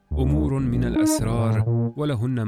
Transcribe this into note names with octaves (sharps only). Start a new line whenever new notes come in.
D2
D1
A#1
D#4
F1
A2
A#2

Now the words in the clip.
أمور من الأسرار ولهن